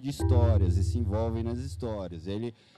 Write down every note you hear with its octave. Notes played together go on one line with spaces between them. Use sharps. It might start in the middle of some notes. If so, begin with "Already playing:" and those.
E2 G2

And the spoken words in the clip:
de histórias e se envolvem nas histórias. Ele